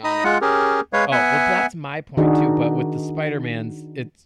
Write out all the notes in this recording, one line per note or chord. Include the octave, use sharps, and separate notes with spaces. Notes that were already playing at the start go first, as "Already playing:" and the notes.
D#4 D#5 A#5 B5 D#6
G#3 F4 F#5
C#4 G4 G#4 A#4
G#3 B4 C#5 F5
B3 E5 F#5 G#5
D#3 D4 D#4 F#4 G#4